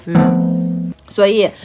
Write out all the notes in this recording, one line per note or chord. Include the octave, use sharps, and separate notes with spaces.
F3 A3 B3 C4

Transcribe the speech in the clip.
嗯。所以